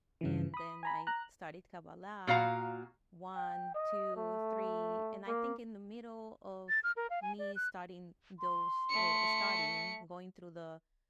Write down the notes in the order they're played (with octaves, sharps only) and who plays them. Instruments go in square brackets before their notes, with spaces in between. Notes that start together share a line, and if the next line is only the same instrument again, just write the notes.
[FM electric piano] G2 C#3 E3
B5 D#6
G#5 A#5 B5
A#5 F#6
[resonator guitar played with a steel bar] A#2 F#4 F5 A#5
[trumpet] G5
D#5
A3
A#3
[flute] A6
F6
A#4
F5
G#5
D5
F#6
[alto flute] C6
[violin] A3 C#7